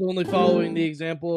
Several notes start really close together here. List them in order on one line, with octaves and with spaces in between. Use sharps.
E4 G4 C#4 G3 A3